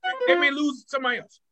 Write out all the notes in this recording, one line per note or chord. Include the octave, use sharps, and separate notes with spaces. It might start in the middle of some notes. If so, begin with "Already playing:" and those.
F#5
C5
B4
F4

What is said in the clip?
They may lose somebody else.